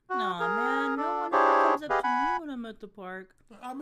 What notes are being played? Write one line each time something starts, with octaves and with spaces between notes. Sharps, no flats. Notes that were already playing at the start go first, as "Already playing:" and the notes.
F#4
G#4 A#4
D4 A4
D4 E4 G4 G#4 C5 C#5
G4 G#4 B4 D#5 F5
F#5 G#5 B5